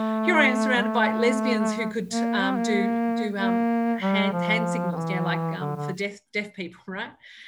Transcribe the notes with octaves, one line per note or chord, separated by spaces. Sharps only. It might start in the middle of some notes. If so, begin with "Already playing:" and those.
Already playing: A3
G3
A3
A#3
C4
A#3
A#3
G3
F3
F3
E3
D3
D3